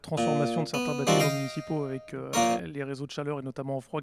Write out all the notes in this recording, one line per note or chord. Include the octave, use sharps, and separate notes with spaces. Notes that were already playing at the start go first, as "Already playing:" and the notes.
A#2
B3
D#3 F3 G3 C4 F#4
D#5 F5 G5
A#2 A#3 A#4 C#5